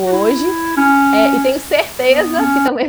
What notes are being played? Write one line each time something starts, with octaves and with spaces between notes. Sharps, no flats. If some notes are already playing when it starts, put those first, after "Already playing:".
F#4
E4
C#4
B3
C#4